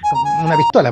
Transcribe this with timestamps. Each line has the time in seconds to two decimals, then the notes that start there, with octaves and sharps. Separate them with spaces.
0.03 G#5
0.14 A#5
0.24 G#5
0.45 G#5
0.51 A#5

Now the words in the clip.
una pistola